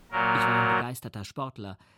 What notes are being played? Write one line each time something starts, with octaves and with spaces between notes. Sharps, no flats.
A#2 F#3 A#4